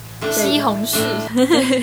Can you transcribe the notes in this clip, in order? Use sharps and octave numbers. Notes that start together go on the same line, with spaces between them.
A2 A3 D4
A2 A3 D4